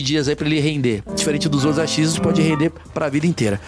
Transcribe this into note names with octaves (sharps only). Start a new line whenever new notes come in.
D#3 G3 A3
A2 C4 C#6 F#6
F3 G3
A#5 D6 E6